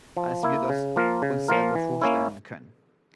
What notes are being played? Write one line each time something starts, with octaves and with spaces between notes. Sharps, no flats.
F3
A#3 E4
C#3
F3 A#3 F4 A#4
C#3
F3 A#3 F4 A#4
E3
A#3 C#4 E4